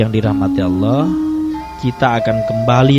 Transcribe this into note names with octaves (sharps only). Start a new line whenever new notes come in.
C#4
D#4
A5
E5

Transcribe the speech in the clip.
yang dirahmati Allah, kita akan kembali